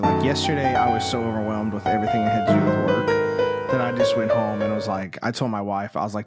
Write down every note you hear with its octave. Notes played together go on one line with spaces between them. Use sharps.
F#2 D#3 F#3 A3 A5
G5
G5
F#5
G5
F#5
F5
F5
G#2 D#3 F#3 E5
C5
B4
A#4
B4
C5
C#5
D5
C#5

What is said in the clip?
Like yesterday, I was so overwhelmed with everything I had to do with work that I just went home and was like, I told my wife, I was like,